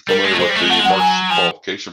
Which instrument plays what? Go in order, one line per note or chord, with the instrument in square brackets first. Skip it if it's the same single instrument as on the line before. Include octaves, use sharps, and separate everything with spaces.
[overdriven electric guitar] G3 [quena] A#4
[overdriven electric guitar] G#3
A3
[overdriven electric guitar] G#3 [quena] C5
[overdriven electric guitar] G3
A3
G#3
[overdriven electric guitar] A3 [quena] F#5
[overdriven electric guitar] G#3
[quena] F#5
[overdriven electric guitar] F#3
[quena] G#5
[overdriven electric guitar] F3 [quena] G#5